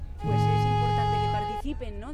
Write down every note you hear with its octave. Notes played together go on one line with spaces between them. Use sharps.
A2 D#3 G#4